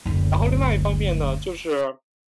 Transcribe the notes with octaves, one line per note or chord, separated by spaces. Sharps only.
F#1 D2